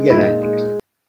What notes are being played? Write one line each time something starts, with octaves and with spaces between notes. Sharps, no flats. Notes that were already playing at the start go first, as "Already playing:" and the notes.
Already playing: G#3
E4
A#2 D#4
G#3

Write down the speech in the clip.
genellikle.